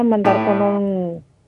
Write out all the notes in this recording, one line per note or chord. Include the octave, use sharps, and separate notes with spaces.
A2 E4 G4 B4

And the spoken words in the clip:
a mandar con un